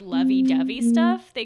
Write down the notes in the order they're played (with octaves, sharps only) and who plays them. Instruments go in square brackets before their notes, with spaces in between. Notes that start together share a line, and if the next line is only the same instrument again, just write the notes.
[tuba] C4
A#3